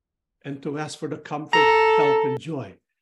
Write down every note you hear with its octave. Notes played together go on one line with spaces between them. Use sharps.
A4 A#5